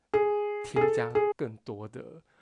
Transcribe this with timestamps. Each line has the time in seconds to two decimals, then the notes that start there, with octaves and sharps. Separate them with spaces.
0.14 G#4
0.76 G#4
0.81 A4
1.15 G#4